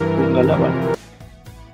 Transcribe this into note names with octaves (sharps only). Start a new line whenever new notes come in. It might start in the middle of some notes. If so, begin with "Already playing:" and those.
Already playing: G2 E3 A#4
F2 C3 E3